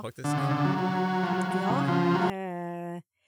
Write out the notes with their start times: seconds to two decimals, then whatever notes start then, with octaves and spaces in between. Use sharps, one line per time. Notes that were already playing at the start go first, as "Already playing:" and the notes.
0.24 D3
0.37 C#3
0.51 D3
0.65 F#3
0.78 F#3
1.23 F3
1.33 F#3
1.51 F#3
1.70 C#3
1.88 F3
2.15 F#3